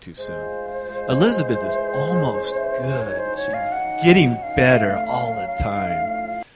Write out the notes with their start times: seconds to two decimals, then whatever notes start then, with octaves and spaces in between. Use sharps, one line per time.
0.18 G#3 C5
0.41 F4
0.65 F4
0.89 G#3
1.12 G#3
1.36 G#3
1.59 E3
1.83 G#3
2.07 G#3
2.30 C#4
2.54 E3
2.78 C#4
3.00 D#3 C#5
3.19 C5
3.25 F#3
3.36 C#5
3.48 D#3
3.54 F5
3.72 D#3 F#5
3.96 D#3
4.18 F#3
4.43 D#3 F5
4.66 A3
4.91 F#3
5.14 F#3
5.37 F#3
5.61 D#3
5.84 A2
6.08 F3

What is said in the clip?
too soon. Elizabeth is almost good. She's getting better all the time.